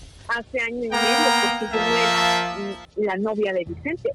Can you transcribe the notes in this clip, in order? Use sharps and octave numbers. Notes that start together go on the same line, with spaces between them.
A#3 B3 G5 A#5
F3 A#3 E5 A5